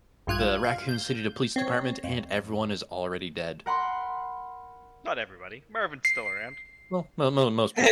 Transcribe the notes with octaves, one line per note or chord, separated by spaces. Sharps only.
A#1 G2 F4 F#6 G#6
F5
G6
C4 C#5
F2
A#4 F#5 B5 C6
C7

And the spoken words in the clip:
the Raccoon City Police Department, and everyone is already dead. Not everybody. Marvin's still around, Well, mo- mo- most people.